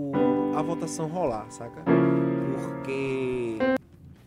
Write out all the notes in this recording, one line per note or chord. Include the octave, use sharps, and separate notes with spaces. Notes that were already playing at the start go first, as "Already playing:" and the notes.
D3 G3 B3
C#3 F3 A#3 C#4 E4
C4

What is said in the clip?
o- a votação rolar, saca? Porque